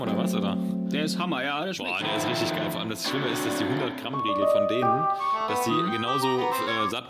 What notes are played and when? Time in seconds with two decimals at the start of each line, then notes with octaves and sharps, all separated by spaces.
0.04 F#3 A3 C4
2.01 F2 D#3 F3 B3 E4
3.06 C4 D4 F#4 A4 C#5 D5
4.13 C#6
4.28 D5
4.42 D#5
4.82 G4
5.20 C#6
5.34 A3
5.48 B3
5.70 D#6
5.88 G5
6.07 G4
6.22 A#5
6.37 B3
6.52 C4
6.67 C#5
6.78 D6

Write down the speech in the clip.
oder was, oder? Der ist Hammer, ja, der schmeckt. Boah, der ist richtig geil. Vor allem das Schlimme ist, dass die 100 Gramm Riegel von denen, dass die Mhm. genauso äh, satt